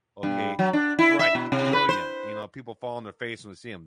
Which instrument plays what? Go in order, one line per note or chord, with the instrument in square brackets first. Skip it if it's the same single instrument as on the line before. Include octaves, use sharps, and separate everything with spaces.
[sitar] G2
F#3
D4
E4
E5
B2
C3
B4
C5